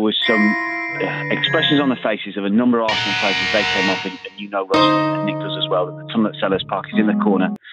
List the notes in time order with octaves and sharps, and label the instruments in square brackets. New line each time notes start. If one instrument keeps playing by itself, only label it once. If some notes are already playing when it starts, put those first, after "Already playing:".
[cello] E4 F4 [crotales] A#6 C7 D7
[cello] D3 B4
[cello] C#3 F3 [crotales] G#6
[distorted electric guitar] A#4 F#5
[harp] D3 F3 [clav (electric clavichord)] D#4 C5 [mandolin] D#5
[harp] F#3 G#3 B3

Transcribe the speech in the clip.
was some uh, expressions on the faces of a number of Arsenal players as they came off, and, and you know Ross and, and Nick does as well, that the tunnel at Selhurst Park is in the corner,